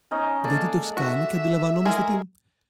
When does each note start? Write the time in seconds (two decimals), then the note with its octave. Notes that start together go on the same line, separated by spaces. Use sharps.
0.11 C#4 D#4 D#5
0.44 G#3 A#3 A4 D5 G#5
0.97 F#4 E5
1.85 G#3 G#4 A#4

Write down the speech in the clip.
γιατί το έχεις κάνει; και αντιλαμβανόμαστε ότι